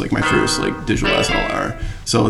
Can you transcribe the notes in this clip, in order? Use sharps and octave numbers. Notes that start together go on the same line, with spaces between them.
D#3 B3 B4 C5
G3 A4 C#5 D5 E5 F#5
E4 F5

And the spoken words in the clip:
like my first like digital SLR. So